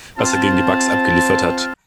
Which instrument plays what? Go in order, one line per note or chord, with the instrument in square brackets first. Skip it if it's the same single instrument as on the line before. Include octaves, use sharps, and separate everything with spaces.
[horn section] C4 F4 A5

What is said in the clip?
was er gegen die Bucks abgeliefert hat.